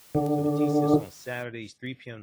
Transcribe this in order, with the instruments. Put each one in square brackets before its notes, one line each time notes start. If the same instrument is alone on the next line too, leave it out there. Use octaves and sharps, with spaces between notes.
[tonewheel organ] D3